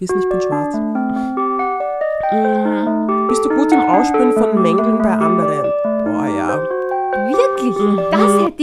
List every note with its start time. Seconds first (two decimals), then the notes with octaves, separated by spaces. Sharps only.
0.09 F#4
0.31 D5
0.52 D4
0.74 A3
0.95 C4
1.17 C4
1.37 G4
1.59 F#5
1.80 D5
2.01 D#5
2.23 G5
2.45 C5
2.65 D#4
2.87 A3
3.09 G4
3.29 A4
3.50 D#4
3.72 F#5
3.93 D4
4.14 A4
4.36 A3
4.57 G4
4.78 A3
5.00 A3
5.21 G4
5.42 D5
5.64 D5
5.84 A3
6.06 D#4
6.28 G4
6.49 C5
6.71 F#4
6.91 G5
7.13 C5
7.34 G4
7.56 G4
7.76 G4
7.98 D5
8.19 G4